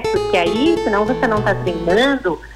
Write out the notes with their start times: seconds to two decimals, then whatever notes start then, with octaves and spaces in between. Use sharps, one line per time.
0.04 A4
0.16 A2 G#4
0.46 E3 A3 G#4
0.56 A4
0.66 G#4
0.76 A2 A4
1.06 E3 A3
1.37 B2
1.67 F#3 A3
1.90 A4
1.97 B2 B4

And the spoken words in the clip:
Porque aí, senão você não está treinando